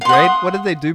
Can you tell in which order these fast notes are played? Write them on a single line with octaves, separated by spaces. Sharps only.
F5 C6 F#5 D#6